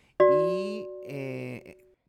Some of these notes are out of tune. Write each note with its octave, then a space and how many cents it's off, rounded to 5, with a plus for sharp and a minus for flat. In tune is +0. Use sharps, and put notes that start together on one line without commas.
F#4 +0 D5 +0